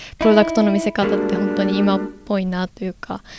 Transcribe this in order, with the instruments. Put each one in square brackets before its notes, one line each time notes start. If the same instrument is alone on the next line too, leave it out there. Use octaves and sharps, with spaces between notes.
[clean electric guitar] D#4 E4
[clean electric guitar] G3 G#3 A#3 [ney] D4 [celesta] F#4 G#4 A#4